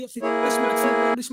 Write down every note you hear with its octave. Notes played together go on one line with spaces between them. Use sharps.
A#3 E4 G#4 C#5
B4
B4
C#5